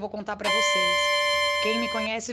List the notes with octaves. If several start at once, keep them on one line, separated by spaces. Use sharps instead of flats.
D5 C6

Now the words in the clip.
vou contar para vocês. Quem me conhece